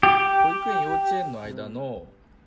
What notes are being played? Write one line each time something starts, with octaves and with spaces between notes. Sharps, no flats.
G4